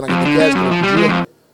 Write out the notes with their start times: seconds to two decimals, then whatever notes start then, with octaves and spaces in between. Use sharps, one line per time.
0.10 F2
0.25 D3
0.40 C#4
0.55 F#2
0.71 F3
0.83 G3
0.97 G#3
1.09 F2